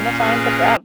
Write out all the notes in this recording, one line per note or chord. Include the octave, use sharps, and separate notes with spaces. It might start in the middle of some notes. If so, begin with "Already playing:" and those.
Already playing: A#2 A#3 C#4
G#4 B4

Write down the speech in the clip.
no sabe que te dan,